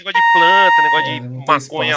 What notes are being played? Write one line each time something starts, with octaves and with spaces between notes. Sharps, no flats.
A#5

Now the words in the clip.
negócio de planta, negócio É, de maconha